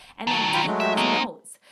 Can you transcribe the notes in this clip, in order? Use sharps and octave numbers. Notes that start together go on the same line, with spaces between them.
D#3 F#3 A5
F4 G5 B5
F#3 G#3 A3
E5
A#3 D#4